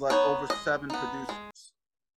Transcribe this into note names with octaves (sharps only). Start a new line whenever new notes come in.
B3 D#4 C#5
G#3 D#5
B3 D#4
G#3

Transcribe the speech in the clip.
like over seven producers.